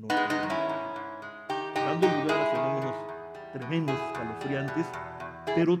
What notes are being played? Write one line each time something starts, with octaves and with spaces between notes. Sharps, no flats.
B3 D#4
G#3
B3 D#4
D#3
C#4 E4
G#2
G#2
G#3
D#3 D#4 G4
G#2 D#4 G4
G#2 D#4 G4
G#3 E4 G#4
D#3
G#2
E2
G3
B2
E2 E4 G#4
E2
G3
B2
E2
E2
G3 E4 G#4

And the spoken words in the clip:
norte de México, dando lugar a fenómenos tremendos, escalofriantes, pero